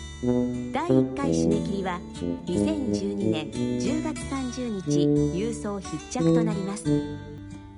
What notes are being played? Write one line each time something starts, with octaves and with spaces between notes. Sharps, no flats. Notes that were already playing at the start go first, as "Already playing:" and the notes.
B2
C3
E2
F2
G#2
G#2
A2
B2
D3
E3
D3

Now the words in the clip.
第1回締め切りは 2012年10月30日郵送必着となります。